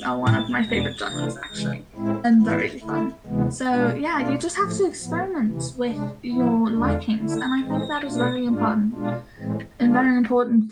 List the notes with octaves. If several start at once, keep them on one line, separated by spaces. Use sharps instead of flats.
A2 G#3 C4 E4
E2 B2 G#3 B3 D4
C3 E3 A3 D4 F4
C3 E3 G#3
A2 G#3 C4 E4
G#2 E3 B3 E4
D3 A3 E4
D2 C3 E3 G#3 B3
B2 G#3 D4 F4
B2 A3 D4 F4
A2 F3 A3
A2 F3 B3
D2 C3 E3
C3 G#3 D4
A2 F3 B3 E4
E2 D3 G#3 D4 F4
D3 A3 E4
A2 E3 G#3 C4
B2 A3 D4 F4
G#2 G#3 D4 F4
B2 G#3 D4 F4
A2 E3 G#3 C4
D3 G#3 D4 F4